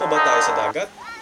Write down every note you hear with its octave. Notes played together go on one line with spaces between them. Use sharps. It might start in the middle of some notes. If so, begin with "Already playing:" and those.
Already playing: D#2 D3
D#4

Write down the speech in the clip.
pa ba tayo sa dagat?